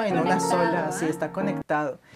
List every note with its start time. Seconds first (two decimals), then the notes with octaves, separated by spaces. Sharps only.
0.10 C#3 F3 A#3 C#4 F#4 F#5
0.26 A4 A5
0.43 A#4 A#5
0.59 A#4 A#5
1.40 D#3 A#3 C#4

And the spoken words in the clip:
en una sola, sí, ¿ah? está conectado.